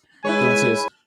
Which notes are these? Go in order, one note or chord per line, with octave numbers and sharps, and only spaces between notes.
G#3 E4 B4 C#5 G#5